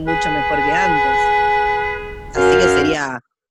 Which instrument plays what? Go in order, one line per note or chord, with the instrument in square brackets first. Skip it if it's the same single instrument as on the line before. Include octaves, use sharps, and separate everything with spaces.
[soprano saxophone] G#4 [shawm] B4
[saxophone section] F#2 [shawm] F5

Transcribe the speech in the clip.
mucho mejor que antes. Así que sería,